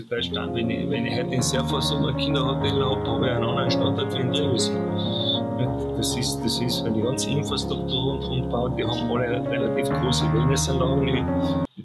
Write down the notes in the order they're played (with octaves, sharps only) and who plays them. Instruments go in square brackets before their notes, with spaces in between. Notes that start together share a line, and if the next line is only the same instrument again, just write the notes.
[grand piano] F2
G#3
F3
C#4
C#3
A#3
F3
C#3
D#2
A#3
D#3
C#4
D#2
C#4
D#3
D#2
G#2
G#3
D#3
C#4
A#2
G#3
F3
C#4
G#2
G#3
F3
C#4
G#2
G#3
F3
G#2
A#2
C#4
A#3
A#2
C#2
G#3
C#3
C#2
C#3
A#3
F3
C#4
G#2
D#4
G#3
G#2
C#2
F3
C#3
C#2
C#2
F3
C#3
A#3
A#2
D#4
A#3
A#2
C#3
C#4
G#3
C#3
D#2
A#3
D#3
D#2
D#2
F3
C#3
G#3
F2
C#4
D#3